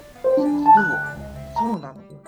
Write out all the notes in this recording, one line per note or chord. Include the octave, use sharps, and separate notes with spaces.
C5
D4
A5
F#6
C#2
A#5